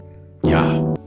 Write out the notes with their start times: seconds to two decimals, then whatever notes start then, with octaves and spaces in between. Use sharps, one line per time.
0.44 D#2 D#3 F#3 B3 E4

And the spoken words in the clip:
Ja.